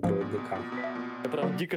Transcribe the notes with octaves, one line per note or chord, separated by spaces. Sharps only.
A#1 G#2 B2 F3
A#2
B2
A#2
B2
A#2
A#2 D3 F#3 A#3